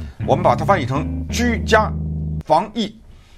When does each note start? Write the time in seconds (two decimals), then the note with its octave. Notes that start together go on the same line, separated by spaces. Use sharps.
0.20 C#2 A2
0.96 D#2 C4
1.29 D#2 D#3 F3 G#3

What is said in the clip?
我们把它翻译成“居家防疫”，